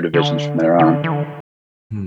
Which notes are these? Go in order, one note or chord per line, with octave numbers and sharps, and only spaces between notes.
D3
D3
E3
D3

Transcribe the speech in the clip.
divisions from there on.